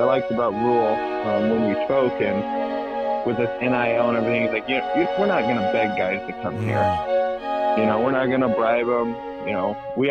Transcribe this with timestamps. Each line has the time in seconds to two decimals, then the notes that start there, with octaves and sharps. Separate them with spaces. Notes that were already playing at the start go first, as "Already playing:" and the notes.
Already playing: A#3 F#4 C#5 F#5
0.52 A#3 D#4 F#4 D#5 G#5
1.21 C#5 F#5
1.55 D#5 G#5
1.90 A#3 C#4 G#4 C#5 F#5
2.25 C#5
2.58 A#4 D#5
2.93 D#5 G#5
3.27 A#3 C#4 F#4 C#5 F#5
3.61 D#5 G#5
3.96 A#4 D#5
4.65 A#3 C#4 G#4 C#5 F#5
6.03 A#3 F#4
6.71 D#5 G#5
7.06 C#5 F#5
7.40 A#3 C#4 F#4 D#5 G#5
8.44 C#5
8.78 C#4 G#4 A#4
9.47 C#5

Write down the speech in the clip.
I liked about Rhule um, when we spoke and with this NIL and everything, he's like, you know, we're not going to beg guys to come here. Mm. You know, we're not going to bribe them. You know, we